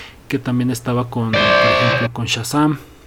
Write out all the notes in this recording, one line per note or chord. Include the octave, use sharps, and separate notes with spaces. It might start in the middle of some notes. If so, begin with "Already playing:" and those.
C5 D5